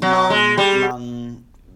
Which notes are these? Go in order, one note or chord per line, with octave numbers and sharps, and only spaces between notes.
F#3
G#3
G3